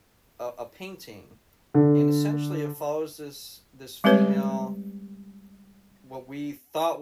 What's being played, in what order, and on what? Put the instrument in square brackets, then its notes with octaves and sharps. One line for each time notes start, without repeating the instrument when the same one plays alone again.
[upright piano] D3
[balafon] G3 G#3 C4 G4 B4 C#5